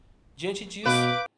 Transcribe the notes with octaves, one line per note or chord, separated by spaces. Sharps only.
B2 B4 F5 D6 G6